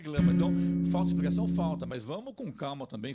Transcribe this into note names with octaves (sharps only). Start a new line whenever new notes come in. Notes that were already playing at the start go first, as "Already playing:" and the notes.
D2 F3 C#4